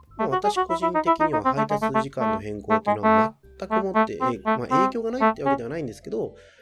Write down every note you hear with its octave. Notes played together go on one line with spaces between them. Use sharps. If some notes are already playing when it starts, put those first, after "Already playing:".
A3
F#4
G#4
F#4
E4
E4
D#4
E4
D#4
D#4
C4
A3
G#3
A3
A3
A3
A3
G#3
A3
A3
A3
C4
A3
C4
A3
C#4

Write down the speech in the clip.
まあ、私個人的には配達時間の変更っていうのは全くもって、まあ、影響がないってわけではないんですけど、